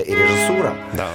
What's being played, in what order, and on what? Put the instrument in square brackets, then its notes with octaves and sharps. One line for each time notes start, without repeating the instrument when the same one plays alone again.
[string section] G#2 G#3 C#4 E4 [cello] G#4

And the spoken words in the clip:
и режиссура. Да.